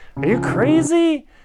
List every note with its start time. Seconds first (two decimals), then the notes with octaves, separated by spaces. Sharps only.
0.17 C#3
0.31 C#3 F3
0.45 C3 D#3
0.60 C3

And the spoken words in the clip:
Are you crazy?